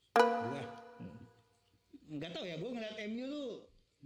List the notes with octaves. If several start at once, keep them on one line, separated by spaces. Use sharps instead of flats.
A#3 B4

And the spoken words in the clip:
Gua nggak tahu ya. Gua ngeliat MU tuh